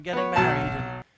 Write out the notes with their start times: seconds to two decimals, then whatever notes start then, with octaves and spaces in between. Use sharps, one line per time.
0.13 B3 C#5
0.36 B1 F#3 A5